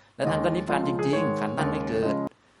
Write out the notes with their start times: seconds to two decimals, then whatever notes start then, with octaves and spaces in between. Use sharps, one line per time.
0.23 D#2 D#3 G#3 D#5
0.68 C#2 C#3 F3 G#3 F4
0.83 F4
0.99 G#4
1.13 G#2 D#3 G#3 C#5
1.58 D#2 C#3 G#3
2.02 C#3 F3 G#3 D#5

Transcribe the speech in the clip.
แล้วท่านก็นิพพานจริง ๆ ขันท่านไม่เกิด